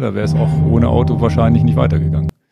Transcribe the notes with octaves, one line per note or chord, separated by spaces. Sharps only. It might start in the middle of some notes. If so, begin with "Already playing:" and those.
D#2
F1
D#3
F1
D#2
F1
D#3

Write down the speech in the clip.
Da wäre es auch ohne Auto wahrscheinlich nicht weitergegangen.